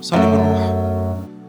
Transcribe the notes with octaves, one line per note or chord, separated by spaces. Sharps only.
F#2 A3